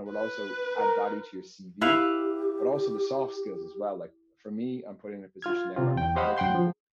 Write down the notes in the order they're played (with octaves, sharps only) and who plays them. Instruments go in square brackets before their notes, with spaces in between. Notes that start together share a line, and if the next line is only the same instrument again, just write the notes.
[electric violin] B4
[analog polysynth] A#4
[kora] E4 B4 F5 [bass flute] G4
[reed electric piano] F4 F6 G#6
C3 C4 F4
E2 G5
G4 C5 D#5 F5 F#5 B5
F#2 F#5 G5 C6 G6
F3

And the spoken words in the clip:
it will also add value to your cv but also the soft skills as well. Like for me, I'm put in a position now where I can manage people.